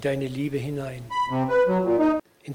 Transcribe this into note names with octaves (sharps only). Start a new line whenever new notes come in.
B5
C3
B4
F#3
A#2
D#4